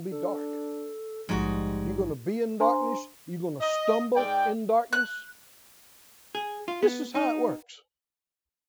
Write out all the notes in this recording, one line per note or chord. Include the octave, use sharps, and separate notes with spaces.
D4 A4
A#1 G#2 F3 G3 G#3 F#4
D4 C5 G#5 A#5 C6
D#5
G#2 G#3 D5 G5
F#6
G#4
F4
B3
D#4